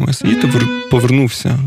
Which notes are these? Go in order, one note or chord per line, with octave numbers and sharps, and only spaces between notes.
C#4
B3 G#4
A4
B4